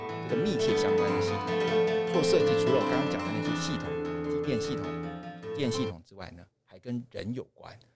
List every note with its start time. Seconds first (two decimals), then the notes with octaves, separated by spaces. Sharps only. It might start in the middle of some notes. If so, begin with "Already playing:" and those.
Already playing: A2 G3 A3 B3
0.09 E3
0.29 D3 G3
0.48 D3
0.59 A3
0.68 G3 B3
0.88 F2
0.98 B3
1.07 G2 C4
1.27 F3 B3
1.47 F3 A3
1.60 G3
1.67 F3 A3
1.87 F3 A3
2.07 F3
2.14 C4
2.27 A2
2.40 D4
2.46 F3
2.66 G3 E4
2.81 C4
2.86 F2
2.93 D4
3.06 F2
3.19 C4
3.25 E3
3.45 E2 D4
3.65 E2
3.85 D3
4.05 E2
4.24 D3
4.44 D3
4.63 E2
4.84 E2
5.03 F3
5.23 F3
5.43 A2
5.63 A2
5.73 C4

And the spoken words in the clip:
这个密切相关的系统，我们做设计，除了我刚刚讲的那些系统、机电系统、土建系统之外呢，还跟人有关，